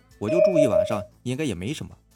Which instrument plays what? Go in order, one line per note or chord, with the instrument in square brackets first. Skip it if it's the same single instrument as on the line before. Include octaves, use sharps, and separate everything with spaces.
[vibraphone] D5 D#5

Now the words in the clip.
我就住一晚上，应该也没什么。